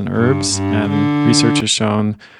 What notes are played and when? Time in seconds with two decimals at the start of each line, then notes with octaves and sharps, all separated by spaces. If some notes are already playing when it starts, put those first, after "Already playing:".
0.16 G2
0.52 G2
0.89 D3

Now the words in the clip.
and herbs. And research has shown